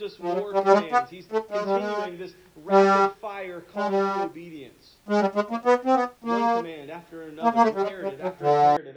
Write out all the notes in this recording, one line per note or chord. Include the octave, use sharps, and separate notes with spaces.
F3
F#3
G3
G3
G#3
B3
A3
G#3
G3
G#3
G3
G#3
G3
G#3
G3
G#3
A#3
B3
C4
B3
A#3
A#3
A#3
A3
G3
G#3
G3
F#3
D3